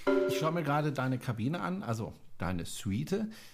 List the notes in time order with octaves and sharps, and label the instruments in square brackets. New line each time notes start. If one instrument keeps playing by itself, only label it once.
[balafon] C#4 F#4 G4 D5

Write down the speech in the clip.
Ich schaue mir gerade deine Kabine an, also deine Suite.